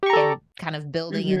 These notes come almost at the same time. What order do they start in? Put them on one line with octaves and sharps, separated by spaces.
G4 C#6 A#5 A4 D5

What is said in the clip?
and kind of building mm-hmm.